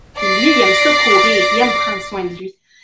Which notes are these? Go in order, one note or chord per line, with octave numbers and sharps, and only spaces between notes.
D5 D6 A#6 C7